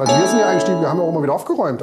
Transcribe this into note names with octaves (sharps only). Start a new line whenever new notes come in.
A3 B3 D4 E4 C#5 G#5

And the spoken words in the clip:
Also wir sind ja eigentlich, die, wir haben ja auch immer wieder aufgeräumt.